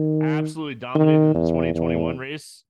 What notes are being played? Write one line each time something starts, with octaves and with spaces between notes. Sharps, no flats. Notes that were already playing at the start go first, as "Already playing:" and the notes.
Already playing: D#3
D#3
E2
E2